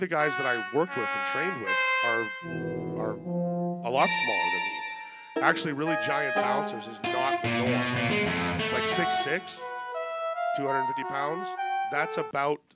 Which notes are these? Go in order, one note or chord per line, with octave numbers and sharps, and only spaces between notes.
F#4
C#4
C5
G#1 B2 E3
F3
A5 A#5 A#6 D7
E4 A#4
D#5 G#5
G#3 G4 G#4 G5
F4
A#2
B2
A#2
G#3
F2
A3
F#4
B4
E5
F5
A#5
F#4
G5
A4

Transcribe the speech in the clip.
the guys that I worked with and trained with are are a lot smaller than me. Actually, really giant bouncers is not the norm. Like 6'6", 250 pounds, that's about